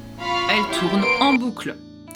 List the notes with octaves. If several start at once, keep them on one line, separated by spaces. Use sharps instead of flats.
F4 F5 B5 C#6 F6
E4 F4 G4 E5
A#3 B3 C6 D7